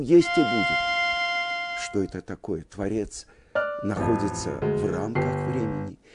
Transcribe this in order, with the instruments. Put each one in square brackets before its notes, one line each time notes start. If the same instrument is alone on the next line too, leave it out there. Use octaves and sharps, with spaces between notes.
[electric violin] F5 C6
[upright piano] D5 F6 F#6
A1 F2
D2 G#3
G1 G4 C7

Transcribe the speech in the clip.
есть и будет. Что это такое? Творец находится в рамках времени